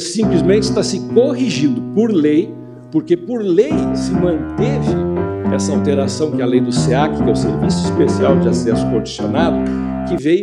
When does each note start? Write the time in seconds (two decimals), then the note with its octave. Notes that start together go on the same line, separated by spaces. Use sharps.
0.22 C2 C3
0.65 B2
1.09 B2
1.54 B2
3.70 C2 C3
4.14 D#2 D#3
4.58 D2 D3
4.87 F2 F3
5.16 G2 G3
5.45 G2 G3
5.74 G2 G3
6.03 B2 B3
6.32 C3 C4
6.54 B2 B3
6.76 D#2 D#3
6.98 D2 D3
7.19 C2 C3
7.42 D2 D3
7.62 F2 F3
7.84 G2 G3
7.96 F3
8.07 G2 G3
8.20 G3
8.28 F2 F3
8.50 B2
8.72 C2 C3
9.18 G#2
9.28 B2
9.37 C2 C3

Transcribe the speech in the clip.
simplesmente está se corrigindo por lei, porque por lei se manteve essa alteração que é a lei do SEAC, que é o Serviço Especial de Acesso Condicionado, que veio